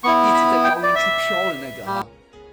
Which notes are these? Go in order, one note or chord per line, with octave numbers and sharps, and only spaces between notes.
B3 E4 C#6
B5
G5
D5
E5
G3